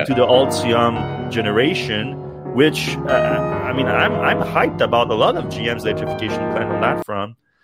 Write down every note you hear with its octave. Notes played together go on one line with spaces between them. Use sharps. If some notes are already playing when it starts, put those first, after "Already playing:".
G2 F5
D3 F3 A#3 D#4
G2
D3 F3 A#3 D#4
C#2 F#5
B2 F#3
C#2 F5
B2 F#3
D2
C#3 F#3
D2
C#3 F#3
D#2
C#3 F3
D#2 D#5
C#3 F3
G2
E3 G#3
G2 E5
E3 G#3 F5
A1
G2 D3 F3
A1
G2 D3 F3
G#1 F#5
F#2 D#3 F#3 A#3
G#1
F#2 D#3 F#3 A#3
G#2 G5
F3 A#3 D#4
G#2
F3 A#3 D#4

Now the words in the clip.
into the Ultium generation, which uh, I mean, I'm I'm hyped about a lot of GM's electrification plan on that front.